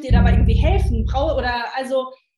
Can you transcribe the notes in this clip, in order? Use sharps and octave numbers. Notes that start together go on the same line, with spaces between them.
G#1 C#2 F#3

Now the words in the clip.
dir dabei irgendwie helfen? Oder also